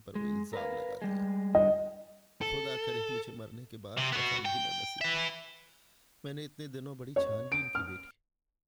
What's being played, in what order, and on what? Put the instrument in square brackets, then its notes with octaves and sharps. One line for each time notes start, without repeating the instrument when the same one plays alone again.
[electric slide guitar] G#3
A#4 B4 F5
G3 G#3
[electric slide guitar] D3 G3 [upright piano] D#5
[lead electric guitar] A4
[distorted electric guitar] C3
B3 F#4
G5
B4 E5
[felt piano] C#5
D7
F6